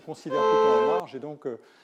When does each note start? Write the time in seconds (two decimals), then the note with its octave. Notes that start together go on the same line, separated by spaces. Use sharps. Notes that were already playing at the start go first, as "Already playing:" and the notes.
0.32 A3 C5